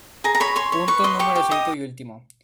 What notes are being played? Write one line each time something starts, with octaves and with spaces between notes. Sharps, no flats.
G#4 A#5
A#5
C#5 B5
C#5 C6
C#5
B4 C#6
D#5 C6
G4 C#6
G4
D#5 D#6